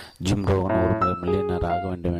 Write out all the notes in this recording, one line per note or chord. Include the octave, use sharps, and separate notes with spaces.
A2
E6
G#4
F5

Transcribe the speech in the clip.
ஜிம் ரோகன் ஒரு முறை மில்லியனர் ஆக வேண்டும்